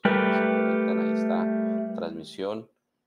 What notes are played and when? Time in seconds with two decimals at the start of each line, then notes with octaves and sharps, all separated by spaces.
0.05 G3 A3 G4 A#4 B4